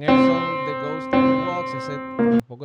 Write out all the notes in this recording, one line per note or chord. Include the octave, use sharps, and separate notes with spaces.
C4
C4
A#3